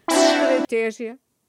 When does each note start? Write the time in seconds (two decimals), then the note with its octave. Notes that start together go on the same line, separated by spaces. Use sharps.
0.08 E4
0.11 C4
0.13 D4
0.16 F#4